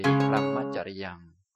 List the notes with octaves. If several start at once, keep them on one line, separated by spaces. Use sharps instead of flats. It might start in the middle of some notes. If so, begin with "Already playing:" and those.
C#3 G#3 C#4 G#4
C#5
C#5